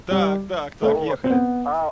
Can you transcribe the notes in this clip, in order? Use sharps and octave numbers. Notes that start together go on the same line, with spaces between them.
G3
A3
C4
B3